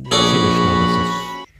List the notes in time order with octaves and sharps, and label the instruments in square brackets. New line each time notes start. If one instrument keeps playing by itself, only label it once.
[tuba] A#1 [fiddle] C#4 F#4 [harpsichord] G#4 A4 D5 [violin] B5